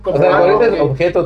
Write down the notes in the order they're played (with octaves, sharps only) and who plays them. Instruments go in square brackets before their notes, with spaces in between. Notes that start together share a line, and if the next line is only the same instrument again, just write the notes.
[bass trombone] D3